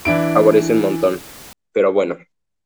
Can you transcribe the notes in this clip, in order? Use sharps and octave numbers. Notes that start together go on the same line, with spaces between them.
E3 D4 E4 D7